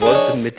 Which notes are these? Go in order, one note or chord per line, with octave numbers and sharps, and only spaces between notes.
D4 D#4 G#4 C#5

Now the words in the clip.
wollten mit